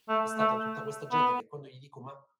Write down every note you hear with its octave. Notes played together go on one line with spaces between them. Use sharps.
A3
A3
B3